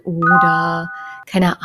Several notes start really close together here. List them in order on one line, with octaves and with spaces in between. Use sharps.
D#6 F#6 G5 C6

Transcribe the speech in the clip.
oder keine